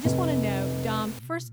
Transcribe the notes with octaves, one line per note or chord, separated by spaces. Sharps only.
F1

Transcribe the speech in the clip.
just want to know, Dom, first